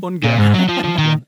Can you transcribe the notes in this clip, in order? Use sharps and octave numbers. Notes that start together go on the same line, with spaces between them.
A#2
G#2
F#3
F3
F3
D#3